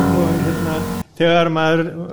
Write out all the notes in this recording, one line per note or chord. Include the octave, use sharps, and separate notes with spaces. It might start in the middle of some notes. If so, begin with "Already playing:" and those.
Already playing: G1 F#2 C#3 F3
E3
F#3
A#3
A#3